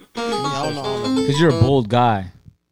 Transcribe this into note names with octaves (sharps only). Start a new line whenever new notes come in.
A#3
G#4
C#4
G5
G#3
C4
A4
B5
E3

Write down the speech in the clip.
Yeah, I don't know. I don't know. because you're a bold guy.